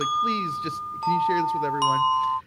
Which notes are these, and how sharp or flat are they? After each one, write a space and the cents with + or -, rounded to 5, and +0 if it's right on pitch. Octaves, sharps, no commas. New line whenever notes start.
D#6 -45
A5 +35
C6 -20